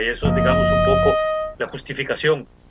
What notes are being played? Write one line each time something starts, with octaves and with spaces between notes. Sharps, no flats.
F#1 F3 A#3 D#5